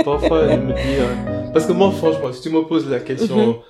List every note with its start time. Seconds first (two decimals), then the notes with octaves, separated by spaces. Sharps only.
0.12 B1 G#4
0.35 C#5
0.41 B2 G#3 B3 B4
0.70 B1 C#5
0.98 B2 G#3 B3
1.27 G2 D#5
1.56 D#3 A#3 D#5
1.84 G2
2.05 C#5